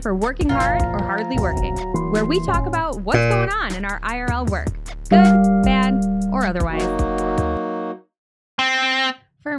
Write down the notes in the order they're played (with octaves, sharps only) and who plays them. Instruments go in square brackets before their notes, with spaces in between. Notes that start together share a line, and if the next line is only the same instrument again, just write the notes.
[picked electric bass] F#1 C2 A#2 [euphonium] F3 [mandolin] F4 [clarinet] A#5
[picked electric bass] G1 C2 C3 [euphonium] F#3
[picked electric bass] E3 A#3 [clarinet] C6
[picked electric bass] D#1 A2 C#4
[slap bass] A#2
[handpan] G3 G4 A#4 F5
[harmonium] F#3 A#3 D#4 F#4
[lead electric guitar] C4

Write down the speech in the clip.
for Working Hard or Hardly Working, where we talk about what's going on in our IRL work, good, bad, or otherwise. For